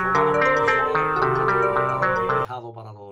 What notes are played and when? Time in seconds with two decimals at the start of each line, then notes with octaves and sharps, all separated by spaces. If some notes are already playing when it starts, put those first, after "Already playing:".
Already playing: F#3 G4
0.15 D3 A#4
0.34 D5
0.41 C4 C5
0.57 A#4
0.68 C4 A4
0.95 D#3
1.16 F#4
1.22 C3 G4
1.35 A4
1.48 G3 A#4
1.62 D5
1.76 C3
1.89 D5
2.02 F#3 C5
2.16 A#4
2.29 C3 A4